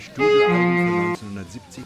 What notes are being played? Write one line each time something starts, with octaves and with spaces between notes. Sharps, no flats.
G#4
F3